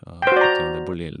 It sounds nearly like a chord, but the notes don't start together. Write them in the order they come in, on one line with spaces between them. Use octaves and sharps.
G5 C5 F#4 D5 A#5